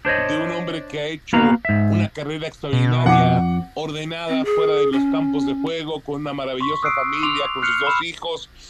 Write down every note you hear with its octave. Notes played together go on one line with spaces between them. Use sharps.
D4 C5 C#5 D#5
A#3 B3 F#4 F5 A#5
G#2 E5
B2
F2 F#5 D6
C4
G#4
C#4
C6 C#6 B6
D#6 E6 F#6 C7 D7
C6 D6 F7
F6 F#6 C7 C#7 F7
B5 C6 E6 F6 E7